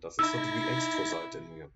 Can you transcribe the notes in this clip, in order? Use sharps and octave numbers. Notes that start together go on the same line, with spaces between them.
D#4 E4 A#5 E6 G#6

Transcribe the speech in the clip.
Das ist so die, die Extro-Seite in mir.